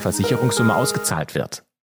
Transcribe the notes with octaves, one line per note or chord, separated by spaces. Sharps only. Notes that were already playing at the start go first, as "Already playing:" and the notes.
Already playing: G#3
D#4
A#4
G#3
G#4 A#4
G#3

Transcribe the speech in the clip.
Versicherungssumme ausgezahlt wird.